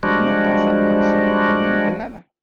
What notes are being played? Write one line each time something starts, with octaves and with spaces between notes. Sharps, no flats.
F3 G3 G#3 D4 F#4